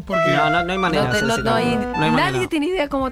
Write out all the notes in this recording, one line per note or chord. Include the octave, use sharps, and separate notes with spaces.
E5
F5
D6
D3
F#6
F6
B3
A5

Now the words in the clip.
Porque No, no, no hay manera No te- no- no hay- nadie tiene idea cómo